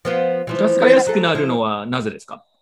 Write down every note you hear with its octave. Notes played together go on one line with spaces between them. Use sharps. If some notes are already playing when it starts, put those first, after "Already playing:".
F3 B3 F4
E3 F3 E4
F#3 A4
F3 E4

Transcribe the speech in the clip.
ガスが安くなるのはなぜですか、